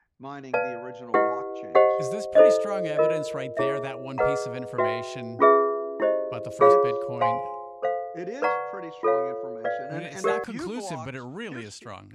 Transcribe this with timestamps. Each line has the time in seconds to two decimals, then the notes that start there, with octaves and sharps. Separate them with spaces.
0.54 B4 D5 F5 A5
1.14 E4 G4 B4 D#5 F#5
1.75 G4 C5 D#5 F#5
2.35 E4 A4 C5 D#5
2.97 F4 A#4 D#5
3.57 E4 G#4 C#5 E5
4.18 G#4 B4 D#5 F#5 A#5
4.78 F#4 B4 E5 G5
5.39 C#4 F4 G#4 B4 E5
6.00 E4 G4 C5 D#5
6.61 F4 G#4 C#5 F5
7.21 C5 F5 G#5 C6
7.82 A4 C5 F5
8.42 B4 D5 F#5 A#5 C#6
9.03 F4 A4 C#5 F5
9.64 B4 D5 F5
10.24 G4 A#4 D5 F#5